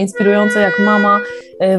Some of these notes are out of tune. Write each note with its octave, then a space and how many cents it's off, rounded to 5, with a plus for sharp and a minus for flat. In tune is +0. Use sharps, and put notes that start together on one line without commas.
B4 -30